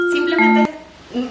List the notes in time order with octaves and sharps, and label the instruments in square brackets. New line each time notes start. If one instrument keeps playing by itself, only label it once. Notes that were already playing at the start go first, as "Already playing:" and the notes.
Already playing: [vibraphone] F4
A3